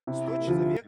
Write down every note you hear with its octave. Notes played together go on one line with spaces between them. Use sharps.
C3 E4
E4
D2 F3 F4